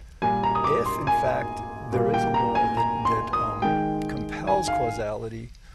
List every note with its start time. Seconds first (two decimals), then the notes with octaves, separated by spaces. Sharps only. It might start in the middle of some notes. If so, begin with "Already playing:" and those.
0.22 A#2 G3 A#3 G#5
0.43 A#5
0.55 D#6
0.64 D6
0.86 C6
1.07 G#5
1.92 A#2 G3 A#3
2.14 G5
2.34 A#5
2.55 G#5
2.77 A#5
3.05 C6
3.33 D#6
3.62 D#3 G#3 G5
4.47 G#5
4.68 F5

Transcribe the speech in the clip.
if in fact there is a law that that um, compels causality,